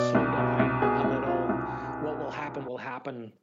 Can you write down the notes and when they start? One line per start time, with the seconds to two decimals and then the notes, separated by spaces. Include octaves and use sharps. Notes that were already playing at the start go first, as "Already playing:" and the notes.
Already playing: B2 D5
0.15 C2
0.38 B2
0.59 C2
0.82 B2 G#4
1.04 C2
1.27 B2 F4
1.49 C2